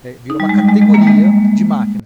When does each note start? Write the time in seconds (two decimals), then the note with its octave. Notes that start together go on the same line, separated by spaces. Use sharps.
0.30 D#4
0.40 G3
0.49 G#3
0.59 G3
0.69 G#3
0.81 G#3
0.94 A#3
1.02 G3
1.07 G#3